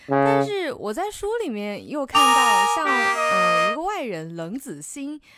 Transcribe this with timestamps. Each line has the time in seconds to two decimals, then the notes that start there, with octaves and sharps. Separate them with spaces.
0.10 C#3
2.15 A#4 G#5 A#5 D6 D#6 F7
2.86 A#3 G4
3.16 D#5